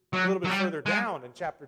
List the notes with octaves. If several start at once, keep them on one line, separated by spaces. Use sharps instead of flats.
F#3
F#3
G3
G#3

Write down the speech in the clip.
a little bit further down in chapter